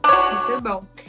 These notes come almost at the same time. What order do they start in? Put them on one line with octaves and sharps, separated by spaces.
D4 C#5 F#4